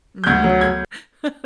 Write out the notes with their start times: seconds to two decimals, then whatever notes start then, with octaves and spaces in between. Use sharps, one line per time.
0.24 G6
0.27 D2 G#6
0.44 F#3
0.61 G#6